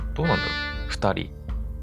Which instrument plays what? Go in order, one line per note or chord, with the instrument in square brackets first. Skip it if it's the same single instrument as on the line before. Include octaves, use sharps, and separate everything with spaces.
[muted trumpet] D4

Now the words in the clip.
どうなんだろう？二人。